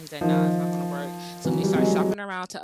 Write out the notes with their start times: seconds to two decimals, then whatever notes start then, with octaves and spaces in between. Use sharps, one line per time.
0.21 D#3 F3
1.45 E3 F#3
1.63 G3
1.75 F#3 G#3